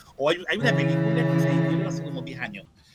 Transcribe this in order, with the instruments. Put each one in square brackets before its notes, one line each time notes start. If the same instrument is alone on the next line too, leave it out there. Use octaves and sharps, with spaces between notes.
[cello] C#3 E3